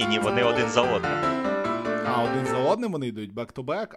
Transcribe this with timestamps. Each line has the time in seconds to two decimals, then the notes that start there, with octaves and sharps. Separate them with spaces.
0.01 A2 F4
0.21 G3
0.29 G4
0.42 D4
0.55 A4
0.63 A#3
0.83 F2 G4
1.03 D3 F4
1.23 C4 E4
1.44 G3 D4
1.64 A#2 E4
1.85 A3 D4
2.04 A#2 F4
2.25 C4 G4
2.45 C3 A4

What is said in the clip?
Ні, ні, вони один за одним. А, один за одним вони йдуть бек-то-бек?